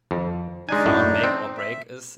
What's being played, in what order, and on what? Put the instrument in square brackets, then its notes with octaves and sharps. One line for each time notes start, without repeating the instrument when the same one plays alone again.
[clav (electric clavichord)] F2
[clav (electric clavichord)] G#3 G#5 [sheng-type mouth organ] D4 D#4
[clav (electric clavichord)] F#2 A2
C4
[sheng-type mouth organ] E5